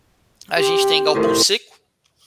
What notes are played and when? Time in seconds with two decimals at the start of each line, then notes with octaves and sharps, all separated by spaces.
0.56 C4 G4
1.15 A2 D#3 C5